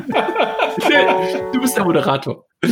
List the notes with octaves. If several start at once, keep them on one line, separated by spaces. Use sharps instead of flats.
A4
F#3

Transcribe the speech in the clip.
Du bist der Moderator.